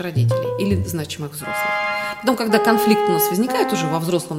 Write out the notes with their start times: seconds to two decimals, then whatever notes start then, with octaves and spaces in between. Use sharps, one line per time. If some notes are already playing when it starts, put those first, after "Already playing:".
0.16 A#2
0.31 C5
0.45 B4
0.71 F#2
1.43 D#5 G#5 C6 D6 F6 G#6
2.51 G#4
3.48 C4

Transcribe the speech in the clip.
родителей или значимых взрослых. Потом, когда конфликт у нас возникает уже во взрослом